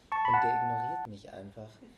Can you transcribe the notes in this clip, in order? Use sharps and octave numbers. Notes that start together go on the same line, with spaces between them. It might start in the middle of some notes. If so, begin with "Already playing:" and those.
A5 C#6
B5
F#5 A5